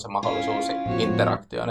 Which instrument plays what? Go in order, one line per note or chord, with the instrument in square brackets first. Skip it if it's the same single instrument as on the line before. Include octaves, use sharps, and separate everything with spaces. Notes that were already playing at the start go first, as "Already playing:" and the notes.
[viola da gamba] C#4 E4 [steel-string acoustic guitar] F4
[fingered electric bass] A2 B3 [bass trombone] F3 [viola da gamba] F#4 C#5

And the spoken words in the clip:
se mahdollisuus interaktioon,